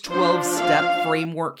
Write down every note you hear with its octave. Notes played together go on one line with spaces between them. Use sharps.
F3 D4 C5
F5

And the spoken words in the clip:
12 step framework